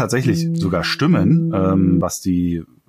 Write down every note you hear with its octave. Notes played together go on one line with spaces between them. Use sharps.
E3
E3
E3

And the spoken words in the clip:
tatsächlich sogar stimmen, ähm, was die